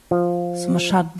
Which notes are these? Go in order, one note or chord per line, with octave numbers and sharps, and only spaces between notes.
F3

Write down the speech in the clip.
som har skjedd